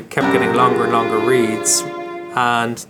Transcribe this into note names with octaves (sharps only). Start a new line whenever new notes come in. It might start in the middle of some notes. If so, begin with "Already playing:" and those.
F#2 C3 G3 C4 D4 A#4 F#5
F4 G4 G#4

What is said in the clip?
kept getting longer and longer reads. And